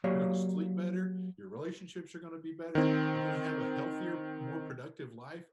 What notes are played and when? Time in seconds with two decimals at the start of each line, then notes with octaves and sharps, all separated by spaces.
0.04 F#3 A#3 G4 C#5 D5 F5
2.75 D#3 C4